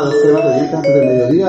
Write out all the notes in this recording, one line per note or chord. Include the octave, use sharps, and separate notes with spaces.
A4
E5
F#5
C#5
D#5